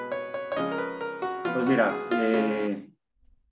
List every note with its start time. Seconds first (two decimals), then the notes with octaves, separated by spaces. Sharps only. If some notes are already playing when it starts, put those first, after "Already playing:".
Already playing: B2 G#3 B3 B4
0.12 C#5
0.34 C#5
0.52 C#5
0.56 C#3 F3 G#3 C#4 D#5
0.71 A#4
0.78 B4
1.01 A#4
1.22 F#4
1.45 F3 B3 F4
1.67 F#4
1.89 G#4
2.11 F4
2.34 C#3 G#3 C#4 F4